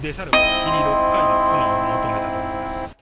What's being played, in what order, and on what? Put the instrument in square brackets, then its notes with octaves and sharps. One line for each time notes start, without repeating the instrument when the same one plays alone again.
[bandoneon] G#2 C4 E4 [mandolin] D#5
[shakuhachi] C6